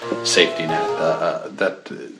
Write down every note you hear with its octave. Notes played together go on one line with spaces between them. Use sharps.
A#2
E3
G#4
A#3